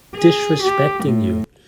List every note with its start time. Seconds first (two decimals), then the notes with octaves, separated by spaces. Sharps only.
0.16 G#4
0.63 G4
1.04 A2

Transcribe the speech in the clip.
disrespecting you,